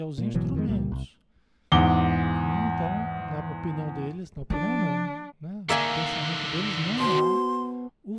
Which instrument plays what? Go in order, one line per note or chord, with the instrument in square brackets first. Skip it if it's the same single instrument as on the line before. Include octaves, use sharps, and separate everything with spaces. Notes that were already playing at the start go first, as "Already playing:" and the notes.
[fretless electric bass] A#2
G#1 B2 E3 F#3
F2 D#3 E3 G#3
C#2 A#2 G3 A#3
C2
[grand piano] E2 G#2 D6 G7
[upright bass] F3 [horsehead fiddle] D4
[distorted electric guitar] D3 D#3 [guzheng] A#3 E5 G#5
[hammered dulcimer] B2 C5 [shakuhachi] C6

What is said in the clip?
aos instrumentos. Né? Então, na opinião deles, na opinião não, né? no pensamento deles, não há o